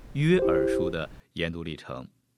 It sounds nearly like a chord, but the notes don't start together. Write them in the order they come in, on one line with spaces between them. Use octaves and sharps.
C5 G4 E4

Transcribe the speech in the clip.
约珥书的研读历程，